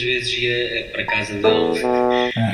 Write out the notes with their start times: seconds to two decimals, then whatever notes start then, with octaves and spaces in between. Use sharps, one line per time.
1.08 A#5
1.44 E2 A4 E5
1.81 B2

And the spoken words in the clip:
vezes ia eh, para a casa dele ah.